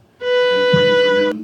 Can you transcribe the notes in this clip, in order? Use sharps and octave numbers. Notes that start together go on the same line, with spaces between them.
B4